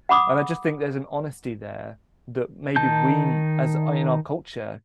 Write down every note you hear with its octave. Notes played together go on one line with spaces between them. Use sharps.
F#5 B5 D6 D#6
D#3 D#4 A5 G6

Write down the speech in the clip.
And I just think there's an honesty there that maybe we, as in our culture,